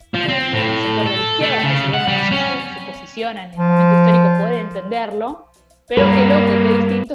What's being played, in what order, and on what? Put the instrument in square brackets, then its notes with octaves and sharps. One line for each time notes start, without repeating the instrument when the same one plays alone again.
[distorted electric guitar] F3
C4
A2
A4
A3
C#3
F#5
G3
C#4
[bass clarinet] F3
[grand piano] G2 [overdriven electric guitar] A#3 B4 [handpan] A#4